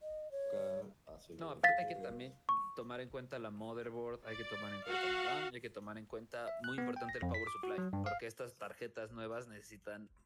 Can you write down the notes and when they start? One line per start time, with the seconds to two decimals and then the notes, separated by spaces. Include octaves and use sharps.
0.01 D#5
0.32 C#5
1.64 F5 A6 B6
2.49 C#6
4.26 D5
4.88 F#4 F5 F#5
6.47 E5
6.64 F#6
6.78 B3
6.96 G5
7.09 A#6
7.22 F2
7.34 B6
7.47 D6
7.63 F#4
7.78 F#3
7.93 G2
8.06 F5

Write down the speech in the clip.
Acá, No, aparte hay que 120 también tomar en cuenta la motherboard, hay que tomar en cuenta la RAM y hay que tomar en cuenta, muy importante, el power supply, porque estas tarjetas nuevas necesitan